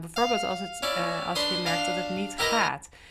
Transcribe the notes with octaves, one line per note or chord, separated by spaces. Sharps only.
F5
C#4 E4 D5
D4 B4 C6 D#6
D4 F5
E4 G4 A#4 B4 D#5 A#5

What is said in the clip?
Bijvoorbeeld als, het, als je merkt dat het niet gaat.